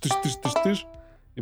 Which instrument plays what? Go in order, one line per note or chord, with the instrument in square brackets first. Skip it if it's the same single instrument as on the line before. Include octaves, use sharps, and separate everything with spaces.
[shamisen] G4
D4
E4